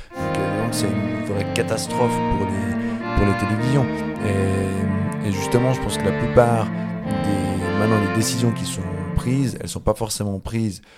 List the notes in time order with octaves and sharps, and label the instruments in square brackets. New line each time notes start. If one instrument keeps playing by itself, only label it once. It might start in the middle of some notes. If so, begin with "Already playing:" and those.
[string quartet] D#3 G3 C4 F4
A#2 A3 D#4
G2 D3 F3 C4
A#2 F3 A#3 D#4 A#4
A2 G3 A#3
A#2 G3 D4 F4
D#2 D#3 A3 D#4 A#4
G2 D3 A3 C4 F4
D3 F3 A3
D3 G3 C4 G4 A#4
D2 D3 A3 D4 A4
A2 F3 A3
D#2 D3 F3 C4
F3 C4 F4 A4 D5
C3 F3 C4
D#2 D3 F3